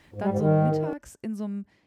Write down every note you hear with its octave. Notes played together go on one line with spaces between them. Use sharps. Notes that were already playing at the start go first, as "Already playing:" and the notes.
G#2
G3
G#2
D#3